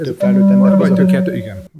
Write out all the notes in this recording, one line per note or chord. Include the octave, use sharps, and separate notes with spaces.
G3
F#3